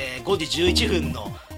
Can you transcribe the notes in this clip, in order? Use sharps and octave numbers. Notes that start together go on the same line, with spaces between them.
D#2